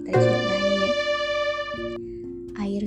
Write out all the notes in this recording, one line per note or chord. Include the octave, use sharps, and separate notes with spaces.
A#2 F#4 C5 D5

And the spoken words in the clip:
tercintanya. Air